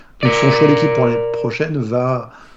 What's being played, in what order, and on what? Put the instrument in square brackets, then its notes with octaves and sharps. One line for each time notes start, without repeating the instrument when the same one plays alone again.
[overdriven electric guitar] A#4 D5